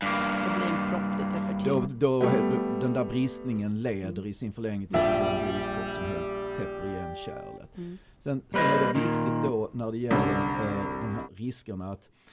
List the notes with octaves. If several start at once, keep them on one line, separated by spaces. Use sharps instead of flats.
G2 A#3
G3 A3 B3
A#1 G4 D5 E5
G3 A#3 B4 C5 D#5
A#2 D#3
C2 F#2 D3